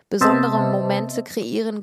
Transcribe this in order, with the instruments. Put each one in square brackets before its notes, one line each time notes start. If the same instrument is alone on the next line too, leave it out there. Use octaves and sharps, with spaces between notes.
[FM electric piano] C3 B3 C5 D#5 E5 A5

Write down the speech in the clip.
besondere Momente kreieren,